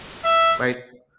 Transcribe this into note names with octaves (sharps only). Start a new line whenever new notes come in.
E5